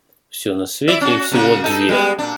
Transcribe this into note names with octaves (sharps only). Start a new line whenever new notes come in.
E4 D5 E5
C#4 F#4
C#3 A#3 F#4
D#4 A4
G3 G#3 B3
A#2 D4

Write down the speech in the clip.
все на свете, их всего две.